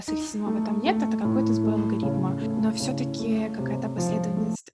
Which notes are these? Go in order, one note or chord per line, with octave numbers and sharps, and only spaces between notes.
D#4
A3
A3
A2
A3
C#3
A3
C#3
A3
C3
F3
A3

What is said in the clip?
сексизма в этом нет, это какой-то сбой алгоритма. Но все-таки какая-то последовательность